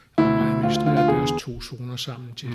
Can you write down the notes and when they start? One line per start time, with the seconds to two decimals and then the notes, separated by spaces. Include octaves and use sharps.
0.18 D2 E4
0.41 D2
0.63 D2 F4
0.75 F4
0.86 D3 F4
0.97 F4
1.08 E2 G#4